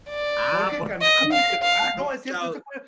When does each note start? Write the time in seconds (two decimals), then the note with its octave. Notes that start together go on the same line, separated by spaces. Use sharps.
0.09 D5
1.02 D#5
1.33 F5
1.63 F5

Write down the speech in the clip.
Ah, Jorge Cantú. Ah, no, es cierto,